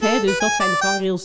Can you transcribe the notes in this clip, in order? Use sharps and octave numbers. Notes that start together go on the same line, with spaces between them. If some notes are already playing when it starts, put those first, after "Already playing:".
A4
B4
G#5
D5
G5